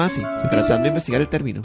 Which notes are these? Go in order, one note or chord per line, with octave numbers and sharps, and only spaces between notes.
C#4 C6
E5 C#6 F6 F#6
D4 E4